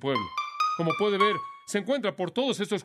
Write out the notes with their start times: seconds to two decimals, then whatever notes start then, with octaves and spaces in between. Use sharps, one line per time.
0.15 C6
0.38 D6
0.60 D#6
0.90 D6
1.20 C#6